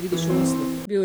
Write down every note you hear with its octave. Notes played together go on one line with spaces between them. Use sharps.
E3
C4